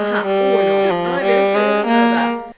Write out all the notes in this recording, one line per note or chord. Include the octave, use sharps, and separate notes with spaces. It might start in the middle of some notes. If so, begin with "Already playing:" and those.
Already playing: G#3
G3
F3
G3
G#3
A#3